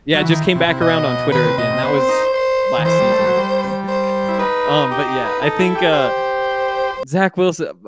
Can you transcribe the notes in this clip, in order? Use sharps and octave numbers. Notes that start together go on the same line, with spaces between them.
F#3
E3
D#3 E4
C3
C3
B2 D#5
D#3 B4
C3
B2 D#5
C3
B3 C5
C4
D#4
C5
D#3
E3 C5
G3
A3
G3
F#3
G3
C5
E4
D#4 B4
G4
G4
B4
D#4 A4
E4
G4
C5